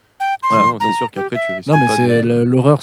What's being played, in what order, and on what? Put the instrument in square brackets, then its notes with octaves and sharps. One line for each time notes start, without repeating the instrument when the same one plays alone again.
[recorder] G5
C6
A#5
G4
E5
G#5
D5